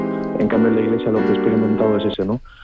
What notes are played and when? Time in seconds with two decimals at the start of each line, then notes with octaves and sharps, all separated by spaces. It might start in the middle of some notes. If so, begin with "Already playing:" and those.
Already playing: E3 G#3 C4 D#4 G4
0.52 B3 D4 F#4 A#4
1.16 G3 A#3 D4 F#4
1.79 G#3 C#4 E4 A4 C5